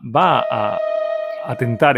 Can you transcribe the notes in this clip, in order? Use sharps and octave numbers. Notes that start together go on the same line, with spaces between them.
D#5 E5